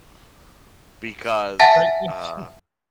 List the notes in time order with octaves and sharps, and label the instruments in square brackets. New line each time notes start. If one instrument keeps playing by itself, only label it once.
[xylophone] E5 F#5 G#5 A5 A6 A#6